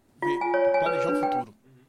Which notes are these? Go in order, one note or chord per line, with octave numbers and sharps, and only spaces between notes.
F4
G#5
C#5
G#5
B4
D4
G5